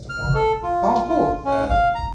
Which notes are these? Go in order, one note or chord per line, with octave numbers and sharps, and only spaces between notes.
F6
A4
F4
F4
C#4
F5
A#5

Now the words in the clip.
tomorrow. Oh, cool. Uh,